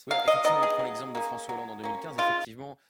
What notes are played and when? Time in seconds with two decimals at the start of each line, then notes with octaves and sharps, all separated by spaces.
0.11 F#3 F5
0.28 D#5
0.45 B3 D#4 D#5
0.63 G#4
0.79 F#3
1.15 A#3 C#4
1.49 F#3
1.83 A#3 C#4
2.18 C#3 F4